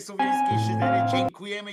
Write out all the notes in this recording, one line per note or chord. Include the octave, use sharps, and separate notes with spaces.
C4 G#5
A2
C4 F5
C4